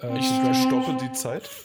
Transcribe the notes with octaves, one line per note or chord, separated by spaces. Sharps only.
C4